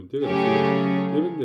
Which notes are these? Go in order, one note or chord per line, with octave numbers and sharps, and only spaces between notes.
C#3 F#3 A3 C#4 G4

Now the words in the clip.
integración deben de